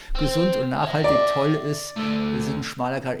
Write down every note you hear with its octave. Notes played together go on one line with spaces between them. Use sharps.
C4
C#5 E5
D5
D3 A3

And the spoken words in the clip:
gesund und nachhaltig toll ist, es ist ein schmaler Grad.